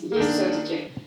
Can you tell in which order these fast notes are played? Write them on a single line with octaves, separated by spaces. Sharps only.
A#3 D#3 D4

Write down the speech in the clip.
Есть все-таки